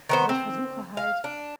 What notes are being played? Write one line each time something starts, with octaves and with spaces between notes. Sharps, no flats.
D#3 B3 C5
C4
F5
D4